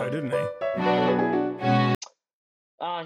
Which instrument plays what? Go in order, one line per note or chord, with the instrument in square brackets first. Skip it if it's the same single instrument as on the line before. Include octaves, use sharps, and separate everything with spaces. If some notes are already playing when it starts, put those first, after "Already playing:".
Already playing: [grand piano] B4 D5
B4 D5
C#5 E5
[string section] B2 F#3 B3 D4 F#4
[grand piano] B4 D5
A4 C#5
G#4 B4
E4 G#4
D4 F#4
[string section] B2 G#3 C#4 F#4